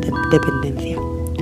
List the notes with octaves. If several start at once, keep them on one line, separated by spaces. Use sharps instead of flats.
B5 D6 G6